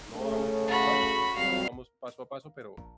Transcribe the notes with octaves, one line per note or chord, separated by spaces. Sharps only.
C#3 A3
F#4 B5
F2 F#3 G3 F5